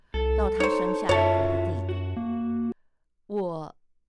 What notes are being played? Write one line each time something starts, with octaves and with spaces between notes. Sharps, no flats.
C2 A4
D#4 C5 C#5
F#2 F4 F#4 A4 C#5 E5
F#4
A#3